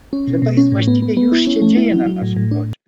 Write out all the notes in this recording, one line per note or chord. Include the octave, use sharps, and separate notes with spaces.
C#4
B2
B2
C#4
A2
B3
B3
B3
E4
C#4
A3
E4
F#3
F#3
A2
A2
D4